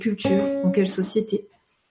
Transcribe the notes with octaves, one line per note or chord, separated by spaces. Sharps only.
C#4